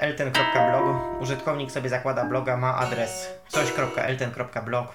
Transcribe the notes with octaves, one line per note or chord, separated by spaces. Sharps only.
D#4 E4
G4 D#5 F5
F4 G4
D4
F#3 F#4
E4 F#4 A#4 B4 D5 F#5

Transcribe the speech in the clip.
elten.blog. Użytkownik sobie zakłada bloga, ma adres coś.elten.blog,